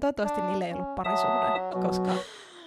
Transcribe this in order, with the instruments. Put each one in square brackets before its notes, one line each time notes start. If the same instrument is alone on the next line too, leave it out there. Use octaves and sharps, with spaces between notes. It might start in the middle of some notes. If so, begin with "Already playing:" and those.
[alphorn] D4
C#4
[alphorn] F#3 [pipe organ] E5 A5 D#6
[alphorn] B2 [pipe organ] F#3 F#4